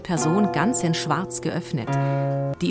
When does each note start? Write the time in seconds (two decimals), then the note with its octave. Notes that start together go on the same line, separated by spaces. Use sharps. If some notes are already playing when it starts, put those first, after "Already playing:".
0.17 B2 F4
1.87 C#3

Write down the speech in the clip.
Person ganz in Schwarz geöffnet, die